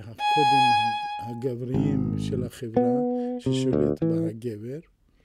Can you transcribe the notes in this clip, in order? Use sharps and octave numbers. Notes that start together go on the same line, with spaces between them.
G#5
G#1
B3
C3
D2
E3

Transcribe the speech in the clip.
הקודים הגבריים של החברה ששולט בה הגבר.